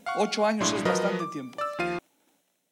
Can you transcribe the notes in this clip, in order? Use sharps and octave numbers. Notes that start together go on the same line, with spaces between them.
F5 F#5 C#6
B1 A2 G#3 D4 E4 C6
F3 F#3 A#4 B4 D#5
D6
D5 E6
D#2 F3 F4 F5 D#7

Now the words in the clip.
Ocho años es bastante tiempo.